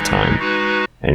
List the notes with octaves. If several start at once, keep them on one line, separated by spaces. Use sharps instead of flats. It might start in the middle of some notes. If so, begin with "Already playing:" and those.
Already playing: E3 G#3 D#4
G#3 D#4 F#4 B4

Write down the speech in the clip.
time and